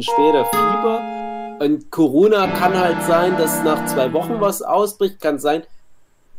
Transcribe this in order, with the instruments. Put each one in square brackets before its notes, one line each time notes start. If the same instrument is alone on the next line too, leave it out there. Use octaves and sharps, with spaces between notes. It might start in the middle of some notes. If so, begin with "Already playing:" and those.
[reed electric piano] A#4 [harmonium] F5 G#5 [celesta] A#5
[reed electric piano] A3 [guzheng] G#4
[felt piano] D2 G3 E4 [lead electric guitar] E3 [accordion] A#3 D4